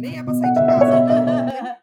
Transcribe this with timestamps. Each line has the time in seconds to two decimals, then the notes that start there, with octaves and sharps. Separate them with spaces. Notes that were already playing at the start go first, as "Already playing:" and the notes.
Already playing: B2
0.10 B2
0.27 B2
0.44 B2 F#5
0.56 E5
0.60 B2
0.68 E5
0.77 B2 C#5
0.93 B2 E5
1.10 B2 E5
1.26 B2 E5